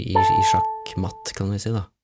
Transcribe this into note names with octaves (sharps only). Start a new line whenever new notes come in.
A4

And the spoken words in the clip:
i sjakkmatt, kan vi si, da,